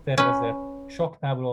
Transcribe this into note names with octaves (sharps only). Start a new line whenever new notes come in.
C#4 B4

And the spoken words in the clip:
tervezett, saktábla